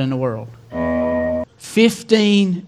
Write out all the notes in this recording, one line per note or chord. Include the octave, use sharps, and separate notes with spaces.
E2 D#5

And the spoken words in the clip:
in the world. 15